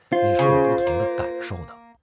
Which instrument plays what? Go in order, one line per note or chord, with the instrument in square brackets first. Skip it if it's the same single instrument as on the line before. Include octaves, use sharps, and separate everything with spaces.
[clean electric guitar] F4 [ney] C5
[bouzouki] C#3
A#3